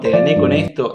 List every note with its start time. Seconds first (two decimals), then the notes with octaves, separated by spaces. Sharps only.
0.05 C5
0.13 F3 D5
0.36 G2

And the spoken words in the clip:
te gané con esto?